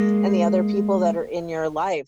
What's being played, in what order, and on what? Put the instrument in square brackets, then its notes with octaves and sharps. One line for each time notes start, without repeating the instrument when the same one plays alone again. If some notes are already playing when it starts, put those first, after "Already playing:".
Already playing: [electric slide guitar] G#3 A#3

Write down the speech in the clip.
and the other people that are in your life.